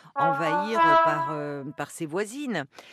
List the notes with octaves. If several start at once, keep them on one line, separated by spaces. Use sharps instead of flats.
C#4
D4
E4